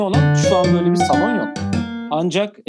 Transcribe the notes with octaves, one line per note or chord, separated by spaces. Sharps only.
D3
C#5
F3
F#5
D4
G2
A#3